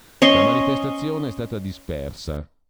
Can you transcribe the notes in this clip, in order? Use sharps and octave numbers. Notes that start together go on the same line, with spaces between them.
C#4 D#5 C6 C#6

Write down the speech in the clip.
La manifestazione è stata dispersa,